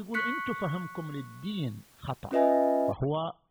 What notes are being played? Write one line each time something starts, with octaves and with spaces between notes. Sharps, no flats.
C#6 F#6 B6 C#7
C#4 F4 B4 D#5 E5 G#5